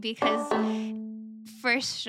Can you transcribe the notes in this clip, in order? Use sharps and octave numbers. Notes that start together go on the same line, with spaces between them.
D4
A3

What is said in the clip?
because, first